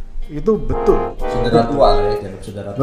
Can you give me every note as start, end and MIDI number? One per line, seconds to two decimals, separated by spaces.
0.72 1.08 57
0.72 1.08 60
0.72 1.08 65
0.72 1.08 68
0.72 1.08 70
1.20 1.47 57
1.20 1.47 58
1.20 1.47 63
1.20 1.47 67
1.20 1.47 71
1.49 1.80 46
1.84 2.16 68